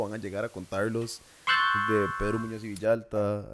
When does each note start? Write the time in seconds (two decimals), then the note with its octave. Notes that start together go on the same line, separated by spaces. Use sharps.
1.47 C6 C#6 E6 F#6 G6 A6